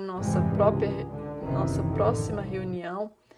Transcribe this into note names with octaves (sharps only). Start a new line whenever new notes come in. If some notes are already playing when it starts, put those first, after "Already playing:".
F2 G#2 C3 E3 G3 G#3
C#2 G#3
D3
F#1 C#2 C3 D#3 E3
F2 A2 D3 D#3
C2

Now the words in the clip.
nossa própria nossa próxima reunião